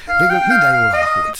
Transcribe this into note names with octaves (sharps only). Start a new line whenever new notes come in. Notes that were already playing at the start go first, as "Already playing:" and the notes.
F5
G5
F5
F5
D#5